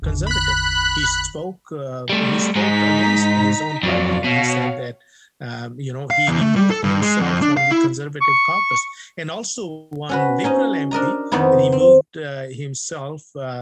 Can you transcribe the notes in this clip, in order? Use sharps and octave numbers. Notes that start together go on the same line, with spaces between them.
G#1 E2 D3
B5 F#6
G3 A3
G#2 G#3 D#4 A#5 B6
F2 F#3 F4 D5
B2 F#4 C#5 F5
F5
E2
A3
G3
A4
G2
G#3
F2
D4
F5
E4
C#6
C#4 F#4 B4
C#4 D#4 D#5
D4 A#4 D#5 A#5
F2 D#3 B3 D#4 E4
C4